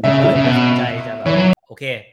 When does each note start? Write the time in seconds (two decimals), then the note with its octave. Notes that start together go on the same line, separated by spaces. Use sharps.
0.04 C#3 E5
0.24 E5
0.35 C#3
0.44 B2
1.26 E3 C#5
1.36 F#3